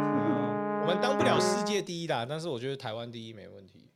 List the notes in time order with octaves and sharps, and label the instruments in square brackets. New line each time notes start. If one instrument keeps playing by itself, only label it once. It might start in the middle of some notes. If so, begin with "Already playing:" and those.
Already playing: [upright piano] D3 [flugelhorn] G#3
[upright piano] B2
F#3